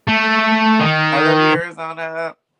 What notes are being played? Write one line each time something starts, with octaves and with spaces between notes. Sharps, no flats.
A3
D#3